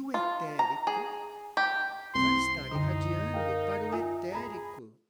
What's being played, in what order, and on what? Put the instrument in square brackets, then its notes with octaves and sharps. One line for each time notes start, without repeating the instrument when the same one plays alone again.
[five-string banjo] F4
A#5
G#4
G4
[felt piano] C2 C4 [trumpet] C6
[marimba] F#2 D3 [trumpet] D#4
[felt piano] A#4 F5 G5
[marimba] F4 E5 G#5
[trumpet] G#4 [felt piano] A#5 B5